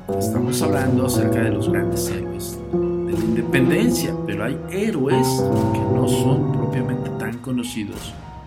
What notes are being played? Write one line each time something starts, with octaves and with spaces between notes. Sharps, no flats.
G2
A2
B2
G2
B2
A2
F3
F3
E3
F3
E3
F3
F3
E3
C3
G2
A2
C3
B2
C3
D3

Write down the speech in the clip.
Estamos hablando acerca de los grandes héroes de la independencia, pero hay héroes que no son propiamente tan conocidos